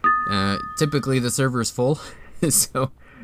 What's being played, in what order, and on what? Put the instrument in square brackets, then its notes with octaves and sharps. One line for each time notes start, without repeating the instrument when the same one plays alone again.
[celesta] D#6 A6